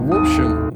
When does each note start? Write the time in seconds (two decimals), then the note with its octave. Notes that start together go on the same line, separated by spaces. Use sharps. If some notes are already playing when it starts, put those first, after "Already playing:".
Already playing: G#1
0.11 D#2 D#6
0.37 F1